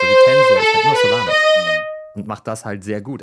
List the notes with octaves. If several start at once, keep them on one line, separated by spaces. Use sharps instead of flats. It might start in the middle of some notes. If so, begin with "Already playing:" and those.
Already playing: C5
A4
B4
D#5